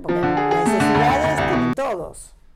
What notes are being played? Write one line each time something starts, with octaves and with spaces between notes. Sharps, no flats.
F3
D3
G#4
G#4
A3
D3
D2
D2
D2
C2
B2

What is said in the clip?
Porque necesidades tienen todos.